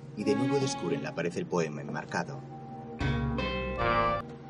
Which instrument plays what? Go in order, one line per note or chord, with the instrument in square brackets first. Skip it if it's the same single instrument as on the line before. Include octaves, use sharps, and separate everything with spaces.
[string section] C#4
[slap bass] C2 A#2 A#3 [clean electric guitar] C#3
[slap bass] B1 G3 [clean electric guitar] C5
[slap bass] D1 G#1 [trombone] A#2 [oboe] D5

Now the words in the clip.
y de nuevo descubre en la pared el poema enmarcado.